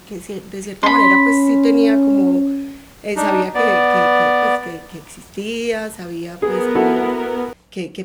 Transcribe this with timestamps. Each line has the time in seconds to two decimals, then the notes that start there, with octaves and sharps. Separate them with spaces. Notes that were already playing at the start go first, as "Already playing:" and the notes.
0.83 C#4 B5 C6
3.16 D4 D#4
3.55 B3 D5
6.42 B3 G#4 A#4
6.75 E4 F#4 A4